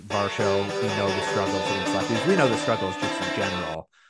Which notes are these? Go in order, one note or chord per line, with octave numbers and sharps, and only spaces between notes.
F#3 A3
G3 B3
G3 B3
B3
F#3 A3
F#3 A3
C4
G3 B3
B3 D4
A3 C4
B3 D4
B3 D4
C4 E4
E4
D4
C4
B3 D4
C4 E4
C4 E4
A3 C4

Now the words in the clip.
Varsho, we know the struggles against lefties. We know the struggles just in general